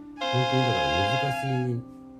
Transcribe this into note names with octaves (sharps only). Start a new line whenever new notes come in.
C5 F5 G#5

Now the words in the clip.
本当にだから難しい